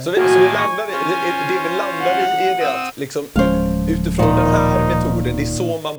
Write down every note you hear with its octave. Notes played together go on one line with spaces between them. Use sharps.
A2 D#3 A#3 F#4 G#5
C#6
C#4 F4 C5 G#5
F#5
C4 D#6 E6
D1 F3 G#3 C#4 C5 F5
A#2 D#3 D#4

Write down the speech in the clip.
så, vi, så vi landar i, det vi landar i är det att liksom, utifrån den här metoden, det är så man